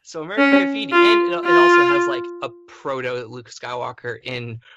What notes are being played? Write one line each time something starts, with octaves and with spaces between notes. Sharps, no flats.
C#4
F4
F4